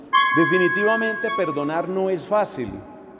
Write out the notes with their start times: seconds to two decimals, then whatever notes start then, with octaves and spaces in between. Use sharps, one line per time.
0.13 C6 C#6 G#6
1.28 C#6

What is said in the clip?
Definitivamente perdonar no es fácil.